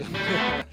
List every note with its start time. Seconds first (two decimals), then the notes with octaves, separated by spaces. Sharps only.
0.14 G3
0.27 A3
0.39 B3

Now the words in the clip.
Imagina.